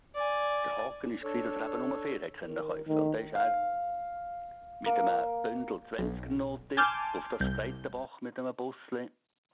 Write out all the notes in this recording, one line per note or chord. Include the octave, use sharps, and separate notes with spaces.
D5 G#5
D4 A4 C#5
D#3
D#3 A3
F5
A#3
B1
G#5 A5 C6 D6 F6 G6
C2 G6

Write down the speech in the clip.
Der Haken war, dass er eben nur vier kaufen Und dann ist er mit einem Bündel 20er Note auf das Spreitenbach mit einem Busli